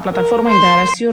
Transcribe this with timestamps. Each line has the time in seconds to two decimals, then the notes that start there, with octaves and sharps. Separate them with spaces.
0.13 A#4
0.48 C5 C6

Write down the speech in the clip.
plataforma Integració